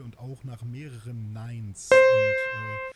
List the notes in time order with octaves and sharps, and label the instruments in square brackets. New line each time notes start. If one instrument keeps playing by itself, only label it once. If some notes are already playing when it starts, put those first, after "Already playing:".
[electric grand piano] C5